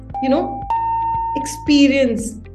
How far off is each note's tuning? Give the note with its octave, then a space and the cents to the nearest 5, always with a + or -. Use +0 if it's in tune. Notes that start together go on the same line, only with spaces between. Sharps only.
G5 +30
A#5 -35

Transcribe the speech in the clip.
you know, experience